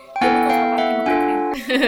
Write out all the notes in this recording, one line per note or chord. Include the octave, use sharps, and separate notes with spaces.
G5
B3 E4 A4 F#5 G#5
F5 G5
E5 F#5
D4 F4 A4 F#5 G#5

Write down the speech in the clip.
Típicos papás que no te creen.